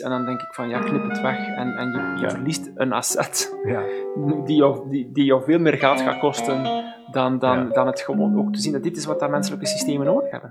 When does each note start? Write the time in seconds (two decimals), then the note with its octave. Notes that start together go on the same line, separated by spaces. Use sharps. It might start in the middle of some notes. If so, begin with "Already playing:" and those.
0.12 E5
0.57 C5
0.74 G3 G#3 A#3 D#6
1.10 F#5
1.65 F5
1.95 F#2 C#3 F4
3.10 F#4
3.39 G4
3.52 G4
3.81 B3
3.98 A4
4.23 F3
4.57 G#5
5.81 D5
5.93 C3
6.12 F#5
6.38 A#2
6.50 E4
6.65 A#3
7.71 C#5
8.13 G#3
8.65 F4
9.08 C5
9.35 G3
9.65 D#5
9.81 C4
10.05 C#5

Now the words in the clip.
En dan denk ik van, ja, knip het weg. En, en je, je Ja. verliest een asset Ja. die jou, die, die jou veel meer geld gaat kosten dan, dan, Ja. dan het gewoon ook te zien dat dit is wat dat menselijke systemen nodig hebben.